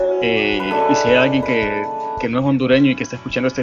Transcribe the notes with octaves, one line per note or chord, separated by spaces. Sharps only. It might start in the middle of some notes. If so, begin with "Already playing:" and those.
Already playing: F#3 C#4 E4
B4
G#3 D4 A4
B4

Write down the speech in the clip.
Eh, y si hay alguien que, que, no es hondureño y que está escuchando este